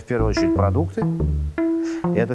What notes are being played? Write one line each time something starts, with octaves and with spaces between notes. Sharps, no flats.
A1
E4
F#2
E3
D2
E4
F3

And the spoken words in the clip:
в первую очередь продукты, это